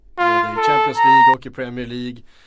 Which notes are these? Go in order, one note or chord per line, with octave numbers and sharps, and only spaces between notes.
F4
A4
A#5